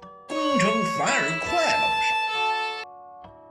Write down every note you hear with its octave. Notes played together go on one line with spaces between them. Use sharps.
C#5
E4
A5
A4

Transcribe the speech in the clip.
工程反而快了不少。